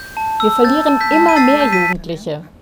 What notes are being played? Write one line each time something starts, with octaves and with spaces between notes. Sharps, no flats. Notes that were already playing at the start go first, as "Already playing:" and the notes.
Already playing: G6
A5
E6
G6 A6
A5
G6 B6
A5
D#7
E6 A6 C7
G6
B6 D#7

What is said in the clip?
Wir verlieren immer mehr Jugendliche.